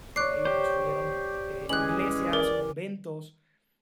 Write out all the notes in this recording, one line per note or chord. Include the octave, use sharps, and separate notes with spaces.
C#5 D5 F#6 C7
G4 C5
E3 G#3 C#4 G4 G#4 F#6 F#7
A#4 D5